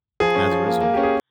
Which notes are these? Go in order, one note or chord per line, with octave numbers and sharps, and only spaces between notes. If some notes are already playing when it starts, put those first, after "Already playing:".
F3 G#4
C#4
F3
A#3
A#3
C#4 G4
G#4